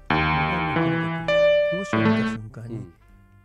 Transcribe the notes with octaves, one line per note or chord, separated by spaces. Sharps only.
D#2
E3
D5
A2
A3